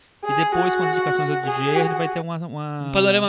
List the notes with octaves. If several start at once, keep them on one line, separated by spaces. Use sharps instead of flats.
G#4
F#4
G#4
F#4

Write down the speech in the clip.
e depois com as indicações ao DJ, a gente vai ter uma, uma- Um panorama